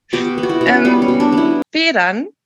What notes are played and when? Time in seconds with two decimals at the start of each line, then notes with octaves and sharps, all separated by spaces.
0.13 B2 G4
0.38 B3
0.43 F#4
0.49 E4
0.61 B2
0.66 C#4
0.85 G3 B3
1.02 C#4
1.08 B2
1.20 D4
1.32 B3 E4